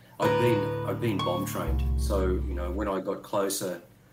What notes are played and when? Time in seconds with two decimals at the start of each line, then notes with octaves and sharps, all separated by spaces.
0.22 D2 A2 B4 A#5
1.19 C#6
1.67 C2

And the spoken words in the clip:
I'd been, I'd been bomb trained, so you know, when I got closer